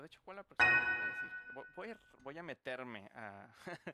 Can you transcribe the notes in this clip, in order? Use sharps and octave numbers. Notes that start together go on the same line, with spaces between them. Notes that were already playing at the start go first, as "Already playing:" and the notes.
F#6 A#6 D#7